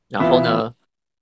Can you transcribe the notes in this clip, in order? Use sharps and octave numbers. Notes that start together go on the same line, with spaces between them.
E3 B3 F4 E5